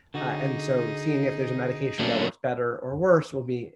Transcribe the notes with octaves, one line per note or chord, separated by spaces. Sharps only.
D3 D#4 F#4 G#4
F#3 A3 A#3 C#4 D4 A#4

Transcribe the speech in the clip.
Uh, and so seeing if there's a medication that works better or worse will be